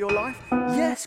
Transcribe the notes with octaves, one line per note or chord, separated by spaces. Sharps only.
D#7
B3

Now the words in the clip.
your life? Yes.